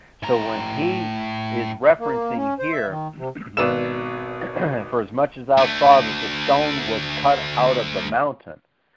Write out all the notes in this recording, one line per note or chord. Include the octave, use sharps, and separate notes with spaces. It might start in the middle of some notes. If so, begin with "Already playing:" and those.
A2 A#5
A#3
C#4
C5
E5
D#3
C3
G#1 B2 B4 D5 E6 E7
D2 A3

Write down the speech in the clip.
So when he is referencing here, for as much as thou saw that the stone was cut out of the mountain,